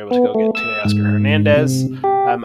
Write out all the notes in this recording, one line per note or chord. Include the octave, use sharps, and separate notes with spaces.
B3
A3
E6
G#2
C3
G4